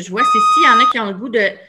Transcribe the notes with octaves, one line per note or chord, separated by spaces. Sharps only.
D#6